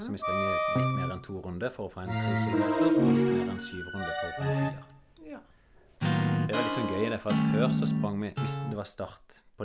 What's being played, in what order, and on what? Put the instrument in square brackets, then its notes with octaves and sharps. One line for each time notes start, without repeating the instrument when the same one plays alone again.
[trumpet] D#5 [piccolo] D6
[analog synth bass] C3
[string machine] A2 F5 A#5 B6
D#4 E4 A#4 C5
C#3 A#3 F#4
F#6
D5 F#5 F#6 A#6
C#3 G#4 D#5 A5
[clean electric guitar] A2 D#3 F#3 A#3 B3 F4
C#4 D4 E4 A#4 C5 D#5
D#3 G3 A3 C#4
C#3 A4